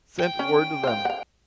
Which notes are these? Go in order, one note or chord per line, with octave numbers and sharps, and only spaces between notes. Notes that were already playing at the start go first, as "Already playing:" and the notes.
G5
C#4
C5 F5
F5 F#5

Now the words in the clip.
sent word to them.